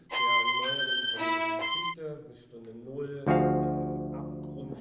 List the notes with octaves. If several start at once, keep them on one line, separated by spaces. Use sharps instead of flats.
C6
G6
E4
C6
D2 F3 F#4 G#4 F5